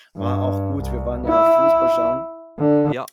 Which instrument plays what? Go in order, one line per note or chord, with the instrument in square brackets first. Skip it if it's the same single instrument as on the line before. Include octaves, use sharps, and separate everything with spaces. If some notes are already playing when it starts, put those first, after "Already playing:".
[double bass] G2
C2
E4
D3